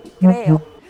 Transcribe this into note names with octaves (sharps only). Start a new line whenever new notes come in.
F#3
D#3